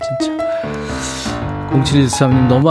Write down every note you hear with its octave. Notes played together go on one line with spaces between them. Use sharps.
E5
D#4
E5
D2
C2
A#1
G1
D#3
F1
G#5
F#1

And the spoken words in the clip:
진짜. 0713님 너무